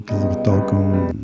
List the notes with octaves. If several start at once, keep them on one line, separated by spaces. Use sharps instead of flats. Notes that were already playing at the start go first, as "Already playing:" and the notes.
C#2 B2 G3 D#5
C#2 C#3 G3 B4
B2 G3 B4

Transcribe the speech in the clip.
que, que tocam.